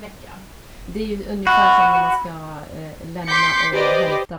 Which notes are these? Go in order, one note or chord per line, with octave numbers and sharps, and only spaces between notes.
F#4 B5
C6 D6 G6 B6 C#7
G4 B4 C5 D5 D#5